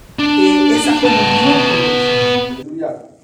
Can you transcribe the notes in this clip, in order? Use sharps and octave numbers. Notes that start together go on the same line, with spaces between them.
D4
B3 A5